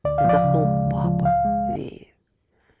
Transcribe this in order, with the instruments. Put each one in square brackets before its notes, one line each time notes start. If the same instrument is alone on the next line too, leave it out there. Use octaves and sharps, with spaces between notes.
[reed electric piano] D2 D5
F5
F3 D5
C#3
G#3
D2
F3
C#2 F5
G#3